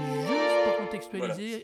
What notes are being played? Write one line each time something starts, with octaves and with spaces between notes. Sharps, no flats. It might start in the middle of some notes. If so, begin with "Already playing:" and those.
Already playing: C4 A4
A#3 F4 A4 A#4 D5